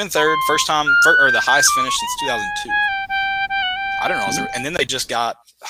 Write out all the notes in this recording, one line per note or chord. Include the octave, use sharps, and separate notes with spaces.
B5
C6
F6
F#6
G6
G6
D6
C#6
A#5
B5
A#5
G#5
G#5
G5
G5
G5
F#5
G5